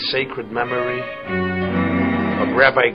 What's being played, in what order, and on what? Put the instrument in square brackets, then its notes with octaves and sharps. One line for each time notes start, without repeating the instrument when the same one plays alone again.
[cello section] C#5 D#5
[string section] F#2 [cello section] F#4
[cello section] E3 G3 [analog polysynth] A#3 C4 A#6